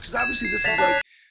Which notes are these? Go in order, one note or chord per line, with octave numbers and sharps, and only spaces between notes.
G#6 E7
C7
D3 A3 A6 B6 F7
C#4 D4 A5 F#6